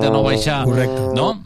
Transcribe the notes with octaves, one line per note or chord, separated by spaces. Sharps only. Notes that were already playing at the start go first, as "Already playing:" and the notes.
Already playing: A2
C3